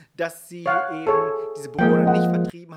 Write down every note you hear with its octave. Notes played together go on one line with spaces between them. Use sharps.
C#5 F5 F#5
G#4 A4 C#5
F3 G#3 A#3 G5
G#3 D#5 F#5